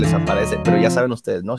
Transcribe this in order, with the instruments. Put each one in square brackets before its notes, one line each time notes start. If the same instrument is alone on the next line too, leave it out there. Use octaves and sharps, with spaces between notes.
[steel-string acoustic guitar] G2 D3 E3
D2 F#3 D#5
C3 F3 C4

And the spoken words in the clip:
les aparece, pero ya saben ustedes, ¿no?